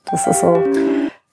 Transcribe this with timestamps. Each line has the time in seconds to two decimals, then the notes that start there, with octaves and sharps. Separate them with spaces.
0.08 G5
0.24 F5
0.34 G4
0.55 G4
0.65 C#4
0.76 E4
0.87 D4